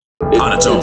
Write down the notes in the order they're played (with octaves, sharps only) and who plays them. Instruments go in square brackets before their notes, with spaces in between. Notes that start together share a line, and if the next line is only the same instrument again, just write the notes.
[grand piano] F#1 [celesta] A4
[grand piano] F#1
[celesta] B4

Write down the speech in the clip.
It, on its own.